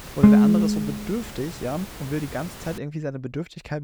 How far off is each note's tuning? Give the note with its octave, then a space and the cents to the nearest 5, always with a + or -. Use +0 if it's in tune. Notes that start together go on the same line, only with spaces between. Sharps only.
G#3 +15